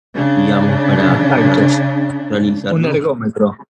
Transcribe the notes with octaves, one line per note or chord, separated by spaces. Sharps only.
C#3 D4